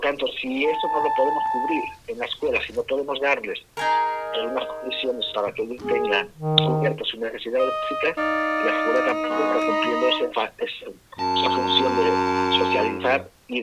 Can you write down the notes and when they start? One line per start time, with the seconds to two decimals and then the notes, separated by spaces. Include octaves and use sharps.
0.66 A5
3.77 D#4 G#4 A#4
5.80 G#4
6.37 D#3
7.59 D#5
8.18 D#4 D5 F5
9.30 G#3 B3 F#4
9.69 D#5 A#5 B5
11.19 F#2 A5